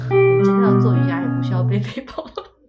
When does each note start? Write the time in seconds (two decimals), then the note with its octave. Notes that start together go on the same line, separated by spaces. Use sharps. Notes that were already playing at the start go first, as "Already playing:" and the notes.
Already playing: B1
0.11 G4
0.39 G3
0.66 B2
0.94 C#4
1.22 B2
1.50 B1